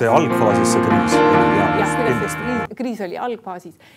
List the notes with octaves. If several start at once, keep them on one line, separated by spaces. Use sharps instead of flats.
A#2
F3 C4
A#2
F3 C4
D#2
D#3 A#3 D4 F4
D#2